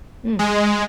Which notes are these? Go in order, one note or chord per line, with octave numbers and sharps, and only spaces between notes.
G#3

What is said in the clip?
うん